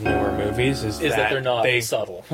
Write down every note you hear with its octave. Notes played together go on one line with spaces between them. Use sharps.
D2 C#4 F4 F#5 G6 D#7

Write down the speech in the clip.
newer movies is, is that, they're not they subtle.